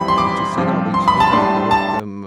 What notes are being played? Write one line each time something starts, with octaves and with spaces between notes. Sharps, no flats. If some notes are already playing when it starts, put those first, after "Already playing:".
Already playing: F2 E3 G3 C4 B5
C6
D6
G2 F3 C4
C6
B5
A5
A2 G3 D4 C6
A5